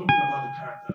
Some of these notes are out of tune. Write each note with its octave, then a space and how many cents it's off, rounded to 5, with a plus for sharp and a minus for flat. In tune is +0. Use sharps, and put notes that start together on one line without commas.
G#5 -30